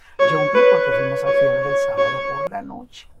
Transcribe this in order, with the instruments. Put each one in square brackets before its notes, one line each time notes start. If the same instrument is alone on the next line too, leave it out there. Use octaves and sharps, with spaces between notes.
[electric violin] C#5
B4
C#5
C#5
C#5
C#5